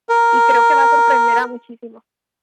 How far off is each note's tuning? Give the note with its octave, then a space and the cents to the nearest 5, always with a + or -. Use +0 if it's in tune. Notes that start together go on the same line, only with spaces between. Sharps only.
A#4 +0